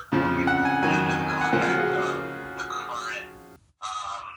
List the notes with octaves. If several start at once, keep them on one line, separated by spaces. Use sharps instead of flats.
F2 C#3 F3
F#5
G#5
F2 D#3 F#3 G#5
G#5
F#5
C#3 F3 A#3 C#4 F4 F#5
F5
F#4
G#4